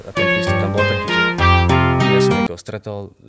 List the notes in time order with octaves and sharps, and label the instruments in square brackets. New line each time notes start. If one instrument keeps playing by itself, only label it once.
[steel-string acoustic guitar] F3 [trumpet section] C#5
[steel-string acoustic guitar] G2
[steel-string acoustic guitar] G#3 [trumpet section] C5
[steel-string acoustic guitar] F3 [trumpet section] A#4
[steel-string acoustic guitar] F2 [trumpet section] G4
[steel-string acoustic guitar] C3 [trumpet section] F4
[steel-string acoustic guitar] G3 [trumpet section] D#4
[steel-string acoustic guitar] A#3